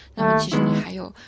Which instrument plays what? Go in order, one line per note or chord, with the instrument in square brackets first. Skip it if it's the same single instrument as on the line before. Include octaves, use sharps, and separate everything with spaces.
[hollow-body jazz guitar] D#2 [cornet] A3
[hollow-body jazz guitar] D#3 G#3 B3 E4